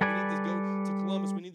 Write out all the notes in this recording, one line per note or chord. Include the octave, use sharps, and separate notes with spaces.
G3 A4 B4 D5 G#5